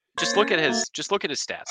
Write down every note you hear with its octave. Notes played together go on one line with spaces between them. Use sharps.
A#3 C5 C#5 G#6 A6
C#4 A#4
F#4 E5
A3 A#3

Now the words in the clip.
Just look at his just look at his stats.